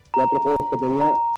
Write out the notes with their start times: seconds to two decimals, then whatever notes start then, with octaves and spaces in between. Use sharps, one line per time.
0.14 A#5
1.01 A#5